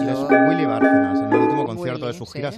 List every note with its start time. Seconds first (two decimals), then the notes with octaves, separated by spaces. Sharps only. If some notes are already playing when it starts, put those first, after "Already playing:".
Already playing: C#4 G#4 D#5
0.30 C#4 G#4 D#5
0.81 C#4 G#4 D#5
1.32 D#4 F#4 A4